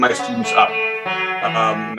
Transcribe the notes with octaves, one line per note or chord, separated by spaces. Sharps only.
C#4
B3
A3
A3
F#3
E3